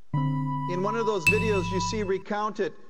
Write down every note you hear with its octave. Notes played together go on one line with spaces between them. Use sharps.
D3 C4 B5
G#1 F3 E7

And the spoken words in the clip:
In one of those videos, you see recounted